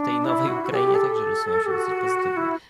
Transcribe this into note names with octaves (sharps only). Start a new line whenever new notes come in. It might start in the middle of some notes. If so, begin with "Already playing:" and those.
Already playing: D4
E4
F#4
F#4
A4
G4
A4
G4
F#4
E4